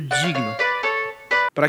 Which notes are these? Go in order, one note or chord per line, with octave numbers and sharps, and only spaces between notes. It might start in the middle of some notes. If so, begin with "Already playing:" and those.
D5 F#5
C#5 F5
C#5 F5
B4 D5
A4 C#5
B4 D5